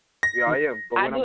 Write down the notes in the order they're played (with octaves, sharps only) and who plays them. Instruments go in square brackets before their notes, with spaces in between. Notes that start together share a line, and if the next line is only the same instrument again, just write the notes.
[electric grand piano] A#6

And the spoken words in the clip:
yeah, I am. But I when do.